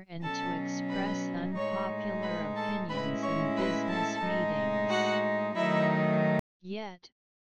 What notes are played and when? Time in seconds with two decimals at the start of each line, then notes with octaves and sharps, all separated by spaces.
0.23 B2 F#3 C#4 A4 A5
0.90 B4 B5
1.56 A2 G#3 D#4 C#5 C#6
2.22 B4 B5
2.56 A4 A5
2.89 A2 G#3 C#4 E4 B4 B5
3.22 C#5 C#6
3.57 B4 B5
3.89 A4 A5
4.23 A2 G#3 D#4
4.89 F#4 F#5
5.56 D#3 F#3 A3 D#4 E4 E5